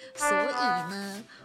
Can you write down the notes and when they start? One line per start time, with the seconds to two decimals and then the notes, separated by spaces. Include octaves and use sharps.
0.21 D4
0.52 B3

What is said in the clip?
所以呢，